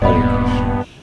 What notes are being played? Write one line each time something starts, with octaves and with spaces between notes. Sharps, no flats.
D1 G2 A#2 B3 D5 D#5 B5